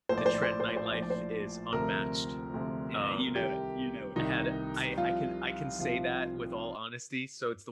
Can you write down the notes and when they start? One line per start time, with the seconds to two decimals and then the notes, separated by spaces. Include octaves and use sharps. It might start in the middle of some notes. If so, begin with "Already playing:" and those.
0.09 A#1 A2 F3 C5
0.18 D5
0.26 C5
0.35 D5
0.42 C5
0.52 D5
0.60 C5
0.69 D5
0.77 C5
0.86 D5
0.91 A#1 A2 F3 C5
1.02 D5
1.10 C5
1.72 D2 C3 F3 A#4
2.54 D2 C3 F3
3.35 C2 C3 D#3 G4
4.16 C2 C3 D#3 D#4
4.98 C2 C3 F3 F4
5.79 C2 C3 F3 F4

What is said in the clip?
the Trent nightlife is unmatched. Yeah, Um, you know it. You know it. I had I I can I can say that with all honesty, so it's the